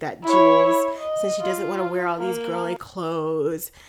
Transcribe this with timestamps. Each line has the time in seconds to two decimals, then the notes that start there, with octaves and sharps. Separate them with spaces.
0.23 E4 C#5
0.98 D#5
1.41 F4
2.19 A#3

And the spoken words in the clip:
that Jules, since she doesn't want to wear all these girly clothes